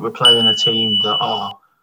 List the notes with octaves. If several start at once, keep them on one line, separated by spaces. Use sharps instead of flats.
F#7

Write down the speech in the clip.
We're playing a team that are